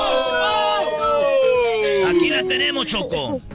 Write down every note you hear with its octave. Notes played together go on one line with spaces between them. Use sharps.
C5
F#6
A#5
D#5
E6
D#5
A#4
F5
C#5
F4
D#5